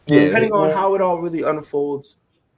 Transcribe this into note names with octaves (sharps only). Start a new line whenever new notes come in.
D3
D#3